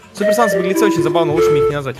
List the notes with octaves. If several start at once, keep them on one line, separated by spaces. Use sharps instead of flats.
D#5
D5
G4
E4
F4
A4